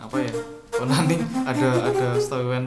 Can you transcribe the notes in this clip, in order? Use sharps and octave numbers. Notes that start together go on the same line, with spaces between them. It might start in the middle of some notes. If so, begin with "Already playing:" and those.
D4
A#4
A#4
C4
A#3
C4
A#3
C4
D4
F4
G#4
G4
G#4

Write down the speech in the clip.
apa ya? Pernah nih ada ada storyline